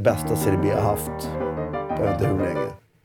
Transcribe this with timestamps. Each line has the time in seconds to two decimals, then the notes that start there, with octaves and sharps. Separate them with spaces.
0.08 D#2
0.25 D#3
0.41 G3
0.58 D#2
0.69 B4
0.74 D#2 G#4
0.91 D#3
1.07 G3
1.23 D#2
1.34 C5
1.40 D#2 G4 B4
1.57 D3 C5 D#5
1.73 G3 D5 F5
1.89 D#2 D#5 G5
2.00 D#5
2.06 D#2 D5 F5
2.23 D3 D5 F5
2.39 G3 C5 D#5
2.55 B4 D5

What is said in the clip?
bästa Serie B har haft på jag vet inte hur länge.